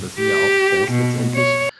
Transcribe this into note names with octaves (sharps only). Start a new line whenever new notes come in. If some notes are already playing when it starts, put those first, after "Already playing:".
G4
B2
C#5